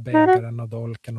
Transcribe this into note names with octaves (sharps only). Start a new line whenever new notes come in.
D#4
F#4